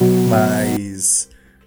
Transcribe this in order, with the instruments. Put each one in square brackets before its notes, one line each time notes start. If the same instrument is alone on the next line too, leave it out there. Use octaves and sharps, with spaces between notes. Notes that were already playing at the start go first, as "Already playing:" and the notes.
Already playing: [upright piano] B2 F#3